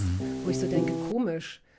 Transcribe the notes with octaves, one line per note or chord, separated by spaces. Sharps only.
C2
C3
E3